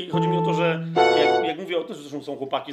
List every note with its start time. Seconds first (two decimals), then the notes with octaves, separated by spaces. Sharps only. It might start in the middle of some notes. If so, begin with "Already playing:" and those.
0.13 E3 A4
0.96 B2 F4 A4 F5 F#5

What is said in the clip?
I chodzi mi o to, że jak, jak mówię o tym, że zresztą są chłopaki